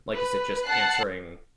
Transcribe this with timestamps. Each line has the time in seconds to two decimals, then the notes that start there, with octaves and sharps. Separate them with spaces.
0.14 B4
0.65 F#5 A5 F#6 C7